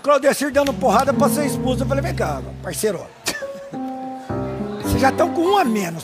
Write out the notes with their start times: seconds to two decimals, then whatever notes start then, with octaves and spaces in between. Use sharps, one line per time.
0.62 C#2 F#3
1.07 A#2 D#3 A3 A#3 C4
1.62 C2
3.42 C#5
3.73 C4
4.29 C2
4.59 G#3
4.84 G2
5.18 C4
5.46 C6
5.65 F#3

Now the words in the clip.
Claudecir dando porrada pra ser expulso. Eu falei, vem cá, parceiro. Vocês já estão com um a menos,